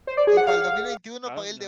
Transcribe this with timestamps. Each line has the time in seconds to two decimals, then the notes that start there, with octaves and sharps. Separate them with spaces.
0.07 C5
0.17 D5
0.27 G#4
0.37 F#5
0.47 F5